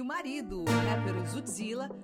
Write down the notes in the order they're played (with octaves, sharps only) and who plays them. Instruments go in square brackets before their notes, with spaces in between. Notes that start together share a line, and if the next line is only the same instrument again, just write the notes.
[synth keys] A2 [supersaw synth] A#3 D4 A#4